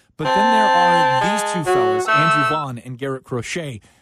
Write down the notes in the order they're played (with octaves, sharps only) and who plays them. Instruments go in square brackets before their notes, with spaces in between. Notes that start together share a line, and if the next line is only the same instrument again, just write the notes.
[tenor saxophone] C4 [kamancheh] A5
[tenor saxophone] G#3
[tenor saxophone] F#3 [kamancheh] F#4
[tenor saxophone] A3 [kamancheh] E6